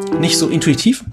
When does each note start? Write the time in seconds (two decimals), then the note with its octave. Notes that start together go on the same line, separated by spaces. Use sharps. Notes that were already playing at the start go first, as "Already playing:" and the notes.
Already playing: G3 G4 G5
0.12 E3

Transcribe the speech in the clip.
nicht so intuitiv.